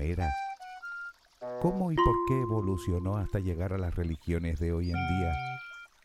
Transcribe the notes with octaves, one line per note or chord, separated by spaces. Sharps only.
G5
F#5
F6
B2
F4 C6
C3 F#5 F6 D7